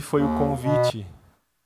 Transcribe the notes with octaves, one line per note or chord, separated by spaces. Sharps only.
D#2
B2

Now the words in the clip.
foi o convite